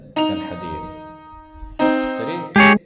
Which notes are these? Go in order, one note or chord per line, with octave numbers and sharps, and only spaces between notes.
D#4 F7
C4 D#4
G#3 G4 G#4 C#5